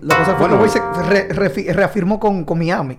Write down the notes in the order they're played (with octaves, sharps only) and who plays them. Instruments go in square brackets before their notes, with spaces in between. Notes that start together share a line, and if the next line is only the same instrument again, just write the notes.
[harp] F1 F6 A#6 [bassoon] A#3 [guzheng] F#4 [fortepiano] B4 C5 E6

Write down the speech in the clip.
La cosa fue Bueno, que Wade se re- reafirmó con, con Miami.